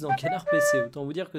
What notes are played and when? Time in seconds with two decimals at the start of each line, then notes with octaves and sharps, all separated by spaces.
0.09 G5
0.24 E5
0.29 F#5
0.47 D5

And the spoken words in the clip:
dans Canard PC. Autant vous dire que.